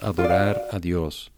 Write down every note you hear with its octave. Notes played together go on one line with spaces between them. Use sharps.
F4
D5
F5
F#4